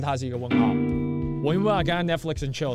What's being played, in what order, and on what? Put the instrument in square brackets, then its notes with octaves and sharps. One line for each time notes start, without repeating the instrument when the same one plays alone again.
[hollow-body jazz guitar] D3 A#3 B3 E4 G4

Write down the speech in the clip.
他是一个问号。我有办法跟他 Netflix and chill？